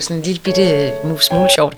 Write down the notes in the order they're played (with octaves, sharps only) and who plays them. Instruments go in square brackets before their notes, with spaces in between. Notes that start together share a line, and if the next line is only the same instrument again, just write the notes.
[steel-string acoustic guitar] C#3 A3 [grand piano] C#5
[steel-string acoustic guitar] G2 C#5 G#5 [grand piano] G5